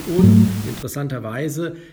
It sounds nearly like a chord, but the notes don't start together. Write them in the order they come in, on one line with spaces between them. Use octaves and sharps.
F#3 G#2 A3